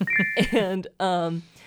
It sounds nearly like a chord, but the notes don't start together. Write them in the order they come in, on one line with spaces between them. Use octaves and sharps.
A#6 D7 C7 A6